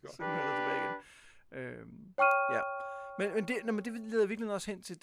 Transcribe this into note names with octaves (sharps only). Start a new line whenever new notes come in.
D4 G4 B4
C#5 G5 C#6 F6 D#7